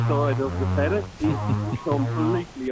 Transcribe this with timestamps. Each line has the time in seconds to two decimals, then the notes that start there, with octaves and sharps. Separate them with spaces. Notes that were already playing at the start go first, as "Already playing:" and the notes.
Already playing: A#2
0.46 F2
0.58 F#2
1.24 G#2
1.91 A#2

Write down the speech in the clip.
side of the paddock. He's completely